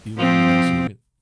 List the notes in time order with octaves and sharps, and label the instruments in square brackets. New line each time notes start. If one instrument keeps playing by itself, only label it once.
[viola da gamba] F3 C4